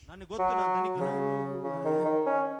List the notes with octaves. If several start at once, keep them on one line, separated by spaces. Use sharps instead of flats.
F#3
C#3
C#3
D#3
D#3
C#4